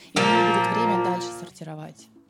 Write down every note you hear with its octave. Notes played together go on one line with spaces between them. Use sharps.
A#2 F3 A#3